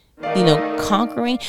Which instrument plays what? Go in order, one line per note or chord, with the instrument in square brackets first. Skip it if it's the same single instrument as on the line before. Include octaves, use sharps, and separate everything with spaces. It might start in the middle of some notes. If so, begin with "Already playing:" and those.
[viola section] D#3 A3 D#4 [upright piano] D5 F5